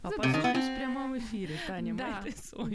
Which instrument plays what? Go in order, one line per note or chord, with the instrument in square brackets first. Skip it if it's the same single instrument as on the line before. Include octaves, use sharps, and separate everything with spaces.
[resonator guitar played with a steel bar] C3
D#3
B3
C4